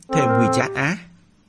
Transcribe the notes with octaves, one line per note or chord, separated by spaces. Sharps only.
C4 A4
A#4
A4
G4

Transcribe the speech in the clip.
thêm WeChat á.